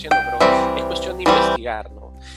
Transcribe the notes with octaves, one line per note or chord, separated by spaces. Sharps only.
G5
E3 G3 C4 E5
E3 G3 C4